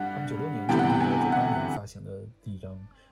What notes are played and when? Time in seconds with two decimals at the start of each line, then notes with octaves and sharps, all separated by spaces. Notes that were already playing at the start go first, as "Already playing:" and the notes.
Already playing: G2 G3 F#5
0.69 D2 C3 E3 G3 B3 G5
0.79 F#5
0.89 G5
1.00 G#5
1.32 F#5